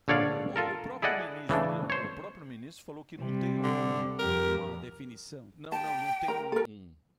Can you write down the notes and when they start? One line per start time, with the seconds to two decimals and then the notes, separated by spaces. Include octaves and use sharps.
0.08 A#1 D3 C#5 D5 F5
0.56 F4 A4 A#4
1.02 E4 G#4 A4 D5 D#5 F#5
1.49 C#3 E3 A3 D4
1.90 C5 C#5
3.19 C3 G3
3.63 D3
4.19 F2 G4 A#4
5.72 G5 A5
6.28 A#4 A#5
6.52 A4 A#4